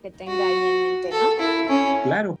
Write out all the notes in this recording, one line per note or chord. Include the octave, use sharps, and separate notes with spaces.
F#4
A4
E4
C#4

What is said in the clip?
que tenga ahí en mente, ¿no? Claro,